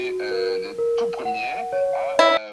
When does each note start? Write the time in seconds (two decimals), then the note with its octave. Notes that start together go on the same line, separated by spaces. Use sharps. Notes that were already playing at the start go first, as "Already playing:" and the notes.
Already playing: F#4
0.31 A#4
0.78 A#4
1.25 F#5
1.73 C#5
2.19 E4 C#5